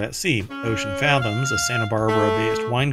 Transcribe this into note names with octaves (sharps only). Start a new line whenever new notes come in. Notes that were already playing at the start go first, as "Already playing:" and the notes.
C#4
F5
A3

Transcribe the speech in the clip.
at sea. Ocean Fathoms, a Santa Barbara based wine